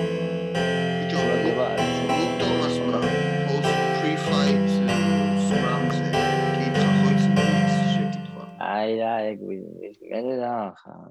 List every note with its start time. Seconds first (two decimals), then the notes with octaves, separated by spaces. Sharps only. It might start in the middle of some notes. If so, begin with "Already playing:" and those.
Already playing: F2 E3 A3
0.55 F2 C3 F3
1.16 F2 C3 F3
1.78 E2 B2 C4 E4
2.09 C4 E4
2.40 E2 B2
3.02 F2 D3 F3
3.64 F2 D3 F3 E4 G4
4.27 G2 E3
4.88 G2 E3 D4 F4
5.51 E2 D3 F3
6.13 E2 D3 F3 E4 G4
6.74 G2 D3 F3
7.37 G2 D3 F3 D4 F4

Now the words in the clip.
ბიჭო, ყურადღება არ ექცევა ლუკ ტომასმა post pre-fight uh, scrum-ზე კითხა ხო იცი ილიას შეკითხვა. აი რა ეგ მე რა ხა